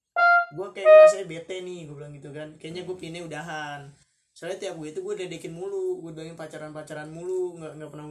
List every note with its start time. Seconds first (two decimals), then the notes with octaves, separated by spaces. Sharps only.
0.17 F5
0.85 D#5